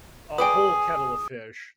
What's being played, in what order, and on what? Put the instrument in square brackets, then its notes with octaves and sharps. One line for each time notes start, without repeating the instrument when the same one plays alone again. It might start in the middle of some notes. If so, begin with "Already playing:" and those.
[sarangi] G#4 [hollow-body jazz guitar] B4 D5 G5 [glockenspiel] D#6